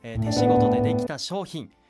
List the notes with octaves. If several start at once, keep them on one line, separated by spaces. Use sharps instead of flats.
A2
D4
A2 B3
D4
A2
A2